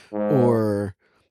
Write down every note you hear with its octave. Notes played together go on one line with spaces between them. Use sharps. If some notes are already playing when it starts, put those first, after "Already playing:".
G#2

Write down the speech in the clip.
or,